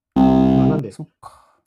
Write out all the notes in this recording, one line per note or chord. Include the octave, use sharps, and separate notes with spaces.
C2